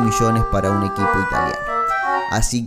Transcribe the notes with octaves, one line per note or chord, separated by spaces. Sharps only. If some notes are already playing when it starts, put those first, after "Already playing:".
Already playing: G4
A#3
E4
A#3 B4
C#4 F#4 D5
A#3 E5
G5
C#4 F#4
A#5